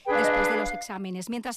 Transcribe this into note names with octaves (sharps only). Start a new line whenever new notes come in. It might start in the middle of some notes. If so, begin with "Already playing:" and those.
D4 G#4 B4 G5
F5
D#5
F5